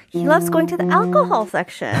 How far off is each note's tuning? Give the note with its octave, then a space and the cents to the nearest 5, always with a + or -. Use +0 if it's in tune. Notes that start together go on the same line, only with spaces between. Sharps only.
F3 -35
F3 +45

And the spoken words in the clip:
He loves going to the alcohol section.